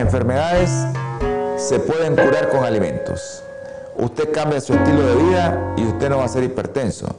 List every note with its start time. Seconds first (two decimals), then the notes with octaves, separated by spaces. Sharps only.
0.04 F#2
0.56 C3 D4 E4 F5
0.95 A#2
1.21 C#3 F#3 B3
2.18 C5 C#5 G#5
4.72 F#1 C#4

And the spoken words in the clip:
enfermedades se pueden curar con alimentos. Usted cambia su estilo de vida y usted no va a ser hipertenso,